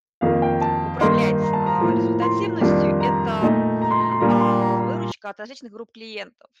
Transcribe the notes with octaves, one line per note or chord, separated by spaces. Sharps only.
F2 D#3 A#3 F5
G5
A5
G2 D#3 A#3 D#4 C6
A#5
A5
A#5
A2 F3 A#3
C6
F2 D#3 G3 D4 F4
A#5
A#2 A3 D#4
A#5
C6
A#5
C6
A#2 G3 A#3 D4 F4 A#5
C6
A#5